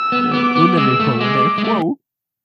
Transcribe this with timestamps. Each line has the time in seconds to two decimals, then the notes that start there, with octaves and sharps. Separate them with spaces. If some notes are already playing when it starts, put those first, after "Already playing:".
Already playing: E6
0.12 B3
0.34 B3 D6
0.56 B3
0.77 G#3 E6
1.00 A3
1.21 G#3 D6
1.58 G#3
1.64 A3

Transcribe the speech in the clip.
uh, Ullevi-showen, det är show.